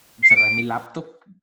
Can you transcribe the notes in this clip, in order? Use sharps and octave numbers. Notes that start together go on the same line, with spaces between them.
C7
C#7
D7